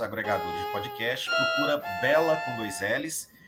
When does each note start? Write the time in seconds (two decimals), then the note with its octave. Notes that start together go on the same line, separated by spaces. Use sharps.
0.24 G#4
1.28 E5 F6
1.82 F5 A5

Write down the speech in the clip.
agregadores de podcast. Procura Bela com dois L's,